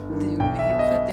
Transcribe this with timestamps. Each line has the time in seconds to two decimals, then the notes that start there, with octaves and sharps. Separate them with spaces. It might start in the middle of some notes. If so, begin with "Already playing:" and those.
Already playing: G1
0.10 G2 D#3
0.40 B1 G5
0.59 E5
0.69 B2
0.79 D#5